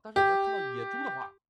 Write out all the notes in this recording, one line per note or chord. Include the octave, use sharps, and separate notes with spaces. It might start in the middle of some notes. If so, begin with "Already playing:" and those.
G4